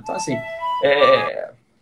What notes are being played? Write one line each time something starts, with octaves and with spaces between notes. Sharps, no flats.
A5
E5
B5
D5
D6
G#4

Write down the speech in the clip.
Então, assim, é...